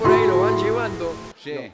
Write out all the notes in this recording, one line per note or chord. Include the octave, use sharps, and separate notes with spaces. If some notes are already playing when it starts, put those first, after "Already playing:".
A2 E4 F#4 G#4 C6